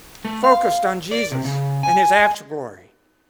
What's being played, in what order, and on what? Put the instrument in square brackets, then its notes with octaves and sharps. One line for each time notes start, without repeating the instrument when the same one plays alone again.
[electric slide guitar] A3
F5
D5
C3
C#3
G#5